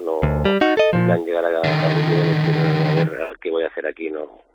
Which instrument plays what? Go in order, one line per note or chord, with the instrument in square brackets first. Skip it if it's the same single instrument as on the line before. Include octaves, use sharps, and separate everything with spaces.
[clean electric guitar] D2
G3
D#4 F#4
A4 D#5
A#2 F3
[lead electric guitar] D3 D#3